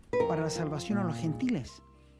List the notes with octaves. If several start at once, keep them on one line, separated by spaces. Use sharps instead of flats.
B4
F2 A#4
F4
A#2
G#3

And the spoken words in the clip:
para la salvación a los gentiles,